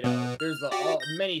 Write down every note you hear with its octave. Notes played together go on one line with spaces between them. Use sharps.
B2 B3
F6
F#4 G4 D5
G6 A#6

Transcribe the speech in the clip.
know, there's the, all many